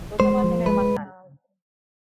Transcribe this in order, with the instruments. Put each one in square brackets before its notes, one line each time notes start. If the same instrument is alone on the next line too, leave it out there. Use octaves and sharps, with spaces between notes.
[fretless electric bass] G#3 [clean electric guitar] C5
[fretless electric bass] F3
[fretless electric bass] G#3 [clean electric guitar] B4